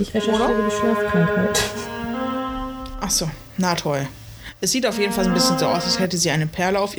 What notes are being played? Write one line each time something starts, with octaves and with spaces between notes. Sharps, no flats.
G#3
A#3
C4
A#3
C4
A#3